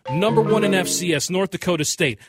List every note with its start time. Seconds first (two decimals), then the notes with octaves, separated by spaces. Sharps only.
0.06 C5 A5
0.28 D3 E4 C#5
0.46 G3 E4 G4 A#4 C6
0.62 C#4 F4 G#4 A4 D#5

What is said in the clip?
Number one in FCS, North Dakota State.